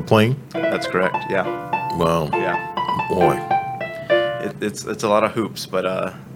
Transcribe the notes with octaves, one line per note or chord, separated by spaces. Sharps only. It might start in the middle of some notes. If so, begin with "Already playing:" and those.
Already playing: B4
E4 B4 F5
E5
F5
C5
B5
A5
D4 F4 B4
A5
F4 A4 A5
A5
B5
B5
A5
F4 A4 G5
G5
E5
F4 B4 D5